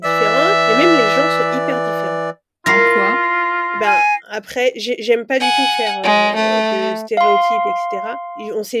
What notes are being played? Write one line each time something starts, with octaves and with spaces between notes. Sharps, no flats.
E3 D5 E5
E4 F4 A#4 A#6 C7
G#5
F#5 G#5
G#3
A3
F5 C6